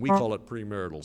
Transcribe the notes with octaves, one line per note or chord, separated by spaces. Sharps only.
G3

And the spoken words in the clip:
We call it premarital